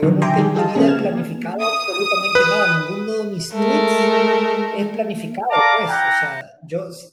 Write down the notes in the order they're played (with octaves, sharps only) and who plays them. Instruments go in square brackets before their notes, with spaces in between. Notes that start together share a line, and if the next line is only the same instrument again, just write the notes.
[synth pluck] B2 D3 D#3 F3 F#3 D#4
E5 G5 G#5 A#5 C6 D6
D#3 G3 G4 G#4
G4 G#4 D#5 F5 A5
C#3 F3 A#3 B3 C#4 G#4
F6 G#6 E7
[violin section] D#6
[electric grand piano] B4
[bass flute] G#3 [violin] A3 A#4
[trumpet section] D5 F5 A5 A#5 D6
E4 F#5 G5 A#5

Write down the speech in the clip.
Yo nunca en mi vida he planificado Ujú. absolutamente nada. Ninguno de mis tweets es planificado, pues. O sea, yo,